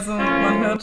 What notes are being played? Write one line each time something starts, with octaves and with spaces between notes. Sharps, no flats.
F#2 F3 A3 C#4 F4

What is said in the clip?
so, man hört